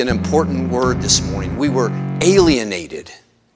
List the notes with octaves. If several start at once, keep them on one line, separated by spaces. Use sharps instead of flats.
F2 F3 G3
G#1 E2 C3 F#3
C#3 F#3
E1 C2 F3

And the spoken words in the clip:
an important word this morning. We were alienated.